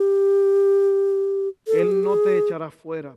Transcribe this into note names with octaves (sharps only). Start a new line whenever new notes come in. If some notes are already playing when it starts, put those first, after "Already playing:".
Already playing: G4
A4
G#4
G4
G#4